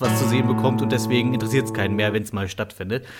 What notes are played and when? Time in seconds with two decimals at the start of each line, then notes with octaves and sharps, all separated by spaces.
0.04 A2 F#3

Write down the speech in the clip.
was zu sehen bekommt und deswegen interessiert es keinen mehr, wenn es mal stattfindet.